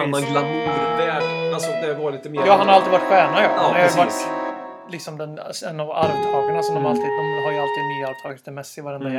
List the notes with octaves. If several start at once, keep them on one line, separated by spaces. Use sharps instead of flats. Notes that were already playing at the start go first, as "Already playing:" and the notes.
A#3
E3 G#5 E6
B4
E5
C4 D#4 E4 F#4 C#5
G#4
A#5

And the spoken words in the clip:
annan glamourvärld. Alltså det var lite mer... Ja, han har alltid varit stjärna ja. Ja, han har varit liksom den, en av arvtagarna som Mm. de alltid... De har ju alltid en ny arvtagare till Messi varenda Mm.